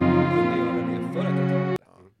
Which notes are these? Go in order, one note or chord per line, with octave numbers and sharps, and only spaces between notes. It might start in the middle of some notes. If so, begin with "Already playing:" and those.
Already playing: F#2 C#3 F3 C4 D#4 F4
A#2 F3 C4
C#3 F#3 C#4 F#4